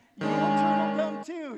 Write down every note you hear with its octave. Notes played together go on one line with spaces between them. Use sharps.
D#3 G#3 C#4 D4